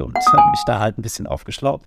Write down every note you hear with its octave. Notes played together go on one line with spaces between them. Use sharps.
F#5
D#6
G#5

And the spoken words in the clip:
und mich da halt ein bisschen aufgeschlaubt.